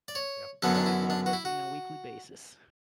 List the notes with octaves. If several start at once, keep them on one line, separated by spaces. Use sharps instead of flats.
D5
C#5
F#2 D3 F#3 B3 D4 A4
D4
E4
D4
F#4
E4
F#4